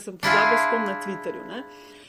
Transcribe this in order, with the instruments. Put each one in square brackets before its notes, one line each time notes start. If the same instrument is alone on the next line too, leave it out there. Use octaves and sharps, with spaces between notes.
[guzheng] D4 E4 F4 G#4